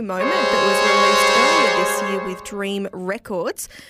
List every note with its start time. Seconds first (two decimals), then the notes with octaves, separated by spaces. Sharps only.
0.20 G3 G#3 C5 C#5